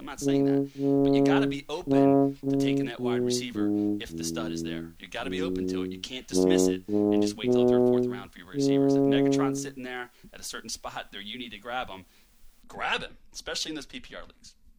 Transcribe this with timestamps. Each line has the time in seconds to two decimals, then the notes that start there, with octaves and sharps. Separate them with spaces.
0.22 C#3
0.78 C#3
1.88 C#3
2.44 C#3
2.99 B2
3.55 G#2
4.11 E2
5.22 F#2
6.34 F#2
6.89 G#2
7.45 B2
8.56 C#3